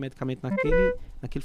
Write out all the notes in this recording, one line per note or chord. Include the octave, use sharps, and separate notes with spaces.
G3
C5
A4
B4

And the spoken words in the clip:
medicamento naquele, naquele